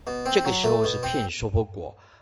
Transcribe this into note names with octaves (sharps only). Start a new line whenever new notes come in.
B2
C4
F#3
A3
B2
C4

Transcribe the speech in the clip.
这个时候是片娑婆国，